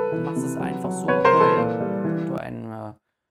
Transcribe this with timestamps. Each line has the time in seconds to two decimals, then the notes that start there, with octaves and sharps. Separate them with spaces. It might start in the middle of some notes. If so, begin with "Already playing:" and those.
Already playing: A4 B4
0.12 E3
0.36 C3
0.60 F#3
0.84 F#3
1.08 C3 B4 C#5
1.25 A#4 C5
1.33 E3
1.40 A4 B4
1.57 A#2
1.81 G3
2.04 E3